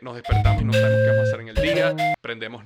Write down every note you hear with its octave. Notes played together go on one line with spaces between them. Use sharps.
F5
G#2 F#5
G#2 F5
A2
C5
D#3 C#5
D3 D5
D#3 C#5
F5